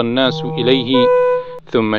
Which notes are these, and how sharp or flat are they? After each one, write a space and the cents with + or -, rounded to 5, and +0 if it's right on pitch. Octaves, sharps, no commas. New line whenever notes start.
D#3 +30
B4 +15